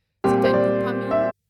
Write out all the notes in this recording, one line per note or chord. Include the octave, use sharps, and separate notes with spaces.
A#2 G3 C4 G4
C5
D5
E5